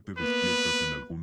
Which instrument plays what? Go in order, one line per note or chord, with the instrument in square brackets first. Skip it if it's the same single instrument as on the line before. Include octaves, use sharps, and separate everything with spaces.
[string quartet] A#3 B3 [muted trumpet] B4